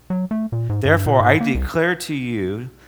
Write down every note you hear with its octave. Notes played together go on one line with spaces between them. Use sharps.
F#3
A3
A#2
G#2
G2
A#2
G#2
A#3
C2